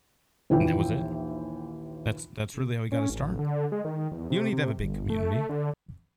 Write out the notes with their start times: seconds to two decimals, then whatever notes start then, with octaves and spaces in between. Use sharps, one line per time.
0.50 A#1 D#2 E3 F4 E5 G5
2.92 C#4
3.10 A1
3.39 D3
3.72 G#3
3.85 D#3
4.12 E2
4.30 C3
4.52 C3
4.82 G1
5.10 A3
5.49 D3